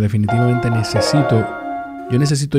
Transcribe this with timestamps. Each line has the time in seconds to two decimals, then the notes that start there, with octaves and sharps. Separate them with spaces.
0.24 F4
0.29 F#4 F5
0.51 F4
0.72 D#4 F5
0.86 F4
0.94 D#4 C#5
1.06 D#5
1.16 F#4 F5
1.32 F4
1.38 D#4
1.60 C#4
1.99 F4
2.04 F#4